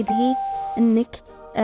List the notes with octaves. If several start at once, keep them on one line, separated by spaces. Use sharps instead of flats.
G5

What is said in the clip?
اللي هي أنك